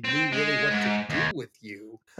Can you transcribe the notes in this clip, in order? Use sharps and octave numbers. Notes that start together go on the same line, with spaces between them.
C4
G#3
G#2
D#2